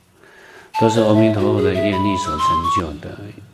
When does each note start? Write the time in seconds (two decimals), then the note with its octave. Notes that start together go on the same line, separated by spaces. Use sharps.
0.74 A5
0.96 C#5
1.14 E5
1.39 F#4
1.57 G#4
1.74 E5
1.92 B5
2.25 E6
2.38 C6
2.63 C#6